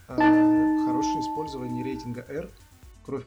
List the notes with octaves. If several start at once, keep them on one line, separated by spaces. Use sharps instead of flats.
D#4 A5